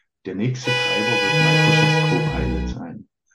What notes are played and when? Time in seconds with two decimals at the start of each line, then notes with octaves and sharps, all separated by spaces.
0.65 B4 G#5
1.26 D#3
2.31 B1